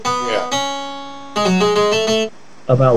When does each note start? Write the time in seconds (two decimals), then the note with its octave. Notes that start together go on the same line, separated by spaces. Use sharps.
0.05 B3
0.52 C#4
1.36 G#3
1.45 F#3
1.61 G#3
1.76 G#3
1.92 A3
2.07 A3